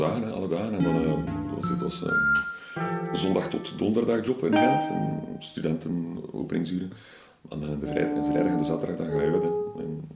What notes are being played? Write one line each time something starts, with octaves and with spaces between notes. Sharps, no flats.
D2 E3 C#4
G2
F3 E6
F6
E3 F3 G4 A4
D#4 G5
D3
G#4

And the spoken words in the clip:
dagen, hè, alle dagen. En dan eh, dat was, was een zondag tot donderdag job in Gent, een studentenopeningsuren. En dan in de, vrij, vrijdag en de zaterdag dan ga je uit. Hè. In